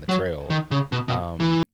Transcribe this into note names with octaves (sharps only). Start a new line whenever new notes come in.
F#3
D#3
C#3
B2
B2
E3